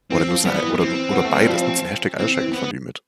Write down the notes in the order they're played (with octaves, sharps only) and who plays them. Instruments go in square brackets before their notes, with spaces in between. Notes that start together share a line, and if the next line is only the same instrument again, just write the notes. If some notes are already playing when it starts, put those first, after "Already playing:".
[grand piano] E3 [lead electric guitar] C4
[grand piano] F3
[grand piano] G3 [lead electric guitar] B3
[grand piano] E3
[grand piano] E3 [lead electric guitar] C4
[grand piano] B3
A3
G3
F3
[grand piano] E3 [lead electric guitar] C4
[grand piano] E3
[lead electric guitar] B3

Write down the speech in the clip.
Oder nutzen oder, oder beides. Nutzen Hashtag Eierschecken von dir mit.